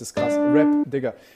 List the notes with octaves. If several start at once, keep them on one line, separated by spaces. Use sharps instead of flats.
D4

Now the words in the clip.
es krass. Rap, Digga,